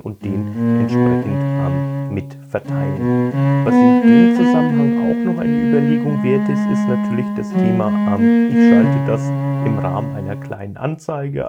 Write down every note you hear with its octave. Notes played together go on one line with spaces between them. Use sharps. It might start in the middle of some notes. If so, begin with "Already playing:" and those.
G#2
A#2
B2
C#3
C#3
B2
C#3
B3
A#3
B3
A#3
A#3
G#3
F#3
G#3
A#3
A#3
C#3